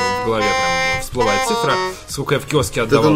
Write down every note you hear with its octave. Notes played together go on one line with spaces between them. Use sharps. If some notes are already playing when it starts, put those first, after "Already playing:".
Already playing: B3
C4
B3
C4
A#3
F#3